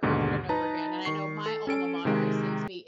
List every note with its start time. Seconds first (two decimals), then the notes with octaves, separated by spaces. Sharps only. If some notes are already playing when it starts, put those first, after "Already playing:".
0.03 D#2 G#2 B2 D3
0.49 D#4 B4 A5 A#5
1.05 D#3 C#6 C7
1.46 A4
1.67 C#4 A4 D7
2.05 C3 D#3 G#3